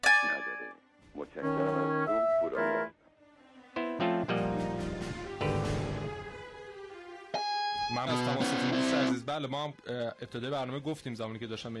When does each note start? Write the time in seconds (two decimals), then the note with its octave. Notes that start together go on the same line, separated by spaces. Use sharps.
0.03 D5 G#5
1.43 D#3 C#4
2.07 E5
2.56 E2 E3 A3 E4 F4 A#4
3.76 B3 E4 C5
4.00 F3 A3 C4 C#4 F4 A4
4.28 A#2 F3 G3 A#3 D#5 F#5
5.41 G#1 D3 G4 B4
7.35 G#5
8.09 B2
8.41 B3 C#4
8.72 C4 E4